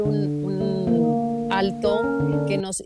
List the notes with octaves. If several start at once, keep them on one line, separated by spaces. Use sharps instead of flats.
D3
A3
A#3
A#4
C#4
D3
D4